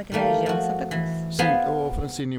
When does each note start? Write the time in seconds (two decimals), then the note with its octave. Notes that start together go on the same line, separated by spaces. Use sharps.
0.12 D#3 G3 A3 A#3
0.46 F3 F#4
0.91 E3
1.39 B3 F4 G#4 B4 C5 G#5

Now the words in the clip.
aqui na região em Santa Cruz. Sim, ô Francine,